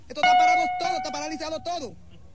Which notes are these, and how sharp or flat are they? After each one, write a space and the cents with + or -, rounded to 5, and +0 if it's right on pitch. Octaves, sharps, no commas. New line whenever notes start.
F#5 -35
F#5 +25